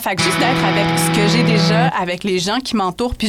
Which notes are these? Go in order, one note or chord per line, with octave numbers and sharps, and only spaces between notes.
E3 F#3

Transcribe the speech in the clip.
Fait que juste d'être avec ce que j'ai déjà, avec les gens qui m'entourent, puis